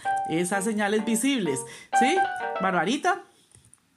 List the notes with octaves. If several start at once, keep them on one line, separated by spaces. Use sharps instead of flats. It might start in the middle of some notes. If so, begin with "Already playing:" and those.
D3 G5
A#3
D3
A#3
B2 G5
G5
F#5
G3 A#3
E5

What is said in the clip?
Esas señales visibles, ¿sí? Barbarita.